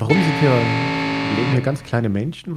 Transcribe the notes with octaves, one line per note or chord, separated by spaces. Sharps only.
C#4 A4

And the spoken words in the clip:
Warum sind hier, leben hier ganz kleine Menschen?